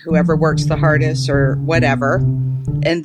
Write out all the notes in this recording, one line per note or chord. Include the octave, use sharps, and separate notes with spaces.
F3
D#3
D3
D3
C3
C#3
B2
C3
D3